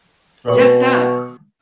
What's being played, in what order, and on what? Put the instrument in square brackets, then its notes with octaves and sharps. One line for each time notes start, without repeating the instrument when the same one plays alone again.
[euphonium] B2 [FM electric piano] B4 C#6
[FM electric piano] C#6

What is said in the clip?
Ya está